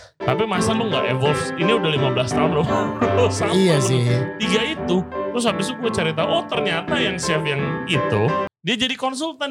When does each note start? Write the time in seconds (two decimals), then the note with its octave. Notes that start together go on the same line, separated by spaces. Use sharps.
0.20 G3 E4 A4
0.55 A2 A3 C4 G4
0.91 G3 C4 A4 C5
1.25 E3 C4 E4 G4
1.60 G3 D4 G4 C5
1.96 C3 G3 E4
2.31 E2 D3 G3
2.66 A2 G3 D4 C5
3.01 G2 G3 C4 A4
3.37 E3 G3 E4 A4
3.71 G3 E4 G4 C5
4.07 E3 G3 D4
4.41 E2 E3 A3
4.76 E2 D3 G3 D4
5.12 G3 D4 C5
5.47 E3 A3 D4
5.82 A2 A3 E4 G4 C5
6.17 E3 A3 D4
6.52 D3 G3 D4 C5
6.87 E2 C3 E3 G3 E4
7.23 G3 E4 A4 C5
7.58 C3 E3 A3
7.93 E3 G3 D4 C5
8.28 G3 C4 G4 C5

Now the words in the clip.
Tapi masa lu nggak evolve? Ini udah 15 tahun lo sama Iya menurut- sih. tiga itu. Terus habis itu gue cari tahu oh ternyata yang chef yang itu dia jadi konsultan